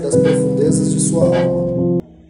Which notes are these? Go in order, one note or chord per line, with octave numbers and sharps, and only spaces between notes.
C3 D#3 G3 B4
C3 D#3 G3
C3 F3 C5
C3 F3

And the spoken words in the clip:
das profundezas de sua alma.